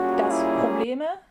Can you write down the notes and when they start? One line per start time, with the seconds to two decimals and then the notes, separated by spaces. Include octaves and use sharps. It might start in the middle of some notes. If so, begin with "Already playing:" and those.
Already playing: G3 A#3 C#4 F4 F#4 G#4
0.31 E4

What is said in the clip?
dass Probleme